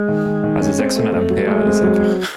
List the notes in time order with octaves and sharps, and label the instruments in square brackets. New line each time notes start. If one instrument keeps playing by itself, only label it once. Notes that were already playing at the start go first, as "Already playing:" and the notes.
Already playing: [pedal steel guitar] G#3
[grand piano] D#3
D#3
D#3
C#4
C4
A3
A3
F#3
[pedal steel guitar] G#3 [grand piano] A3
[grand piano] C4
F#3
C4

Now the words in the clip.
Also 600 mhm. Ampere ist einfach